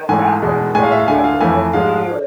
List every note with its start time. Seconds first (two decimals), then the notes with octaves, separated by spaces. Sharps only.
0.09 G#2 E3 A3 G#5
0.42 E2 B2 G#3
0.75 A2 G#3 G#5
0.83 F5
0.92 E5
0.99 F5
1.08 D2 D3 A3 G#5
1.24 F5
1.41 F2 E3 A3 G#5
1.73 G#2 F3 G#3 F5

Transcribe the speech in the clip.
como que, ah, pero empieza conmigo, empieza conmigo, y